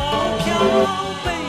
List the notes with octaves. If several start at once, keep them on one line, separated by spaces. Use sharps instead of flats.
A3 D4 A4
E2
G#3
A3 C4 G4